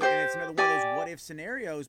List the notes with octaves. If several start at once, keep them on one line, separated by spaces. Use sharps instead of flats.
G4 C5 G5 D6
G4 D5 G#5 D6